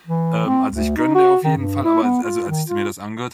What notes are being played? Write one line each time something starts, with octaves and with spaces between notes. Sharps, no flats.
E3
C4
D2
D#4
F#4
D#3
G2
E4
B3
F4
D#3
F4